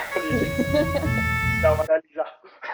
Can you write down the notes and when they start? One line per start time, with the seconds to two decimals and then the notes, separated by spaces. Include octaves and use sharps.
0.11 C#5
0.30 F#1 E2 C#3 C#5
0.67 F#1 E2 C#3
1.05 E2 B2 A3 A4
1.42 E2 B2 A3